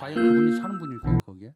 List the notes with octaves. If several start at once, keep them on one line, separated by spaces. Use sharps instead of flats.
A#3 F4 E6 G6
E6
A#1 B2 D3 E3